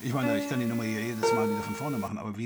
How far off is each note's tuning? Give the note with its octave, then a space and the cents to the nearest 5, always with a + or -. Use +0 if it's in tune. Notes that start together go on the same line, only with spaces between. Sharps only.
D4 -45
A#4 -35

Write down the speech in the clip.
Ich meine, ich kann die Nummer hier jedes Mal wieder von vorne machen, aber wie